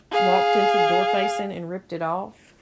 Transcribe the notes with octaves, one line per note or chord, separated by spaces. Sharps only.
G#4 F5